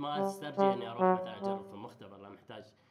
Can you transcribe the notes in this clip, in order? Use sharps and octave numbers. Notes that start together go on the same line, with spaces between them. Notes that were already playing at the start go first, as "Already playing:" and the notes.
G3
G3
F#3
G3